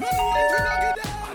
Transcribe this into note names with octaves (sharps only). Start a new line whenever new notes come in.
F#5
A#5
D5
F#6
F#5